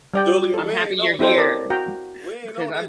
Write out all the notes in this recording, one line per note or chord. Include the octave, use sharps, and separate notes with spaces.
G3 D5 G5
A4
C4 E4 G4 A4 C5
A#4 D5 D#5 A5
F#4 F5 G5 A#5